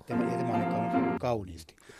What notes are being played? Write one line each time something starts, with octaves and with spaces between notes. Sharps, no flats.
C3 F3 A#3 F4
C3 F3 A#3 F4
C3 F3 A#3 F4